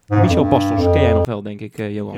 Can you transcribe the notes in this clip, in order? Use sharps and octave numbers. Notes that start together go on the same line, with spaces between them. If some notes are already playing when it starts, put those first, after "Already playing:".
G#2
G2
F2
G2
F2